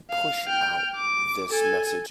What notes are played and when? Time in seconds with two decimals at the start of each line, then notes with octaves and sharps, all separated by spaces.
0.10 F5
0.46 G5 F6
0.96 D6
1.51 A4 G#5